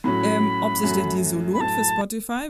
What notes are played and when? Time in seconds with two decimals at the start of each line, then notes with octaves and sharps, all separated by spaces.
0.04 A2 F#3 C#4 F#4 B5
0.83 F#2 F#3 A3 F#4
1.54 B5
1.60 A2 F#3 A3 A5